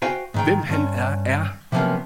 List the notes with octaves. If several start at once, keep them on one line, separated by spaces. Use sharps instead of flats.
F#4 C5 F5 G5 G#5
G#2 D#3 G5
G2 C#4
C3 F3 F#3 A#3 B3 C#4